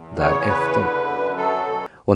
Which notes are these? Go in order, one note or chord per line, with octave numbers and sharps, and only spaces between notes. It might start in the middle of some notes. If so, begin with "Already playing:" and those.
Already playing: E2
C#3 C#5
C#5
E2 B4
D3
F#2
F#3 A4
B2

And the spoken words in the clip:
därefter. Och